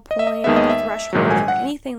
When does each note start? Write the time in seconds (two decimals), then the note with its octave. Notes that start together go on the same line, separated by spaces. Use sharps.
0.11 D#5
0.19 E5
0.27 D#5
0.44 D#2 D#3 G#3 B3 E5
0.56 D#5
0.70 E5
1.13 A#1 G#2 D#3 F#3
1.31 G#5
1.48 F#5